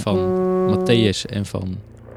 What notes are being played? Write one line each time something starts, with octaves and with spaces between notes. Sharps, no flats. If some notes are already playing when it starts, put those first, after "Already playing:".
F#3